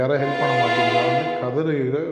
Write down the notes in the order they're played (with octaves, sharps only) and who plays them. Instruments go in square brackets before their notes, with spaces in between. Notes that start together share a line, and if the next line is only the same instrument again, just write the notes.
[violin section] B3 E4 F4 G#4 F5